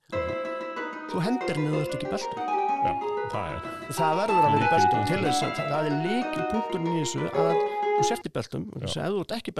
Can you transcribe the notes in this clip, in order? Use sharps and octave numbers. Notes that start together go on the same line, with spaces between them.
E4 C5
E4
E4
E4
D#4 B4
D#4
A#4
F#4
F4 C5
F4 B4
F4 C5
D4
G4
A#4
D#4 F#5
G#5
G4
G5
C#4 G#5
F4
G#4 A#5
B4
E4 B5
E4
E4
E4
G4 A#5
A#4
E4 A5
E4
A5
B4 G#5
F#4
D4
D4
E4 F#5
E4 F5
E4 E5
A#4
F#4
F#4
D#4 D#5
F#4
A#4
F4
A#4
F4
B4 D5
G#4 C#5
G#4 B4
G#4
G#4
F4